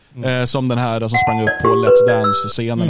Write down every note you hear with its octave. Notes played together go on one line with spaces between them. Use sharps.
F#5
A5
D5
G4
B4
D5
E6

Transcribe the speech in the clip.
Eh, som den här som sprang upp på Let's Dance-scenen Mm.